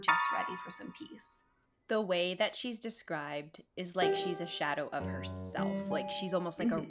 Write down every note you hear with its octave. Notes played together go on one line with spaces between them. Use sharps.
A#5 B5 C#6 D#6 F6 A6
G4
F#2
G3
G#5